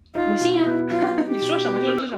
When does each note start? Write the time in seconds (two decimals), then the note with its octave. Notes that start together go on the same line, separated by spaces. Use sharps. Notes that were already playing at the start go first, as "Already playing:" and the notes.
0.15 D#4 F4
0.41 B2
0.53 E4
0.66 B3
0.90 F#3 F4
1.17 D#4
1.29 G4
1.42 B2
1.66 B3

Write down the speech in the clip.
我信呀，你说什么就是什么。